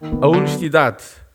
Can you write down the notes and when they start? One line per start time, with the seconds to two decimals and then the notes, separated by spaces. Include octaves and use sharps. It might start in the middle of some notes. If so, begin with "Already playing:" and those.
Already playing: D#3 A#3
0.12 C#3 B3
0.33 D3 F#3